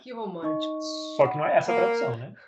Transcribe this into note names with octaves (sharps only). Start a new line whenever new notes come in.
D#4 D#5 C#6
F#5 B5
A#3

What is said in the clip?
Que romântico. Só que não é essa a tradução, né?